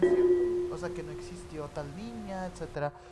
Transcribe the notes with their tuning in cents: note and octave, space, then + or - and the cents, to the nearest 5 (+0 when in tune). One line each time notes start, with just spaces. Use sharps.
F4 +30